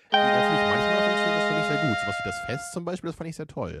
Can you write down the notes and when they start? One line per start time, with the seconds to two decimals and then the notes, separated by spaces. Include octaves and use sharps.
0.14 G#3 D#5 F5 G5